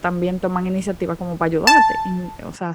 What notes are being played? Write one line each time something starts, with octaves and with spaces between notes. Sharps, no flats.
A5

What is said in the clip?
también toman iniciativa como para ayudarte, o sea,